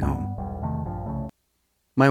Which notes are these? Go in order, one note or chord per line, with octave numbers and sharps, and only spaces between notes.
G2 G3 B3
E1 B1 G3
E2 C3 D#3 A3
A#1 G2 F3
C2 C#3 A3